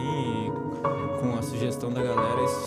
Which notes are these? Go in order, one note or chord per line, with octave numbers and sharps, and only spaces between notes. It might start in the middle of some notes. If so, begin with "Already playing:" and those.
Already playing: E3 B3 A#4 A#5
C#3
C#3
C#3
C#3
C#3 C#5 C#6
C#3
B3
C#3
G#3
B3
G#3 B4 B5
C#3 C#5 C#6
G#3 B4 B5